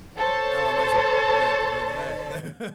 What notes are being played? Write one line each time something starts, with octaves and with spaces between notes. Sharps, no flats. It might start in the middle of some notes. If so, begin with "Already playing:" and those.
A4 C5 C#5 A5